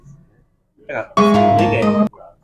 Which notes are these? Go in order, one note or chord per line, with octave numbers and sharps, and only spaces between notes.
G#3 G#4 E5 C#6
G#2 E4 F4 A#4
A#3 A5
G#3 D#5